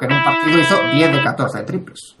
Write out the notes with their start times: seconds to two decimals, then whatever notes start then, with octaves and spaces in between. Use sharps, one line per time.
0.11 E4
0.48 E4
1.13 E4